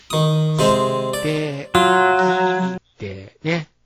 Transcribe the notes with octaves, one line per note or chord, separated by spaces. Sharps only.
D#3 D#6
C3 G#3 C4
D5
F#3 F4